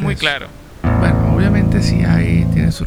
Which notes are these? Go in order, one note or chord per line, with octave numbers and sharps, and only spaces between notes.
A1 E2